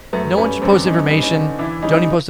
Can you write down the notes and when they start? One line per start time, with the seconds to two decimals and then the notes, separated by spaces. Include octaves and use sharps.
0.13 F#2 A3 B3
0.37 G3 B3 C#4
0.62 F#2 C4 D4
0.86 F#2 C#4 D#4
1.10 G3
1.22 C#4 D#4
1.35 D3
1.59 E3 D4 E4
1.83 G3 C#4 D#4